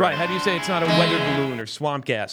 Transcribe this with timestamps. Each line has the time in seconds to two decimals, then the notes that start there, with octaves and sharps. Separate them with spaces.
0.13 D4 C5
0.58 E4 G#4
0.85 E2 G#3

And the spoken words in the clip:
right. How do you say it's not a weather balloon or swamp gas?